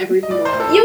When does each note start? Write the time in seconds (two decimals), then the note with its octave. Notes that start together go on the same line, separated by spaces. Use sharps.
0.23 D#5
0.30 A2 D5
0.45 C5
0.53 A2
0.60 A4